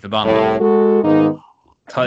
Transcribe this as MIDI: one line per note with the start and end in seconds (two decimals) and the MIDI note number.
0.24 0.55 36
0.24 0.55 45
0.60 1.02 56
0.60 1.02 66
0.60 1.02 69
1.04 1.28 44
1.04 1.28 51
1.04 1.28 56
1.04 1.28 58
1.04 1.28 59
1.04 1.28 63